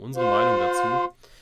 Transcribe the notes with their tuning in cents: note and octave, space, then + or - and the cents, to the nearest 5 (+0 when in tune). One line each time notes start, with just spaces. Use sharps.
F4 +25 C5 -15 F5 +40